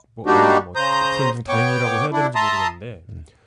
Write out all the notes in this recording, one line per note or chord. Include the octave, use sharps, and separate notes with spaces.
G3 A#3 D4 D#4 F#4 G4
C#3 C5 A#5 D#6 G6
B3 C#5 G5 C#6 D6
D4 E4
E5 A5 A#5 C6 D#6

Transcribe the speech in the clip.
아니면 뭐 불행 중 다행이라고 해야 되는지 모르겠는데 음.